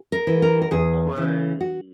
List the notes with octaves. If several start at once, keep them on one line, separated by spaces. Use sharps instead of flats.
A#4
E3
A#4
A#4
E2 G#4
C#3 E3
F#4